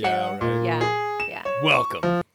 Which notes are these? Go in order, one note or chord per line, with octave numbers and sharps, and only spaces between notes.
F#5
A#2
G#4
E7
C#5
C#6
F3